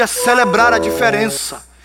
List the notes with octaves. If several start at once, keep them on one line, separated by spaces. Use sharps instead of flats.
B4
E2
C#3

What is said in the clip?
a celebrar a diferença.